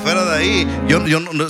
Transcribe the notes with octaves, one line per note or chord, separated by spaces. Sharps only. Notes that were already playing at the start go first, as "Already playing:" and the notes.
Already playing: G#3 C4
E2 C#3 A#3 C#4
G#3 C4